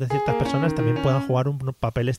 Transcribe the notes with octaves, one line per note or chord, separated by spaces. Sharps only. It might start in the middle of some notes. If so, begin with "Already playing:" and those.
G#4
A#3
C#4
D#3
D#3
C#4